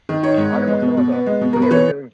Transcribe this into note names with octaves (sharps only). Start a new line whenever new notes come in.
D#3
D#4 C#5
G#2
B3
G#3
B2
B2
B3
G#3
B2
B2 A#4
B4
E3 C#5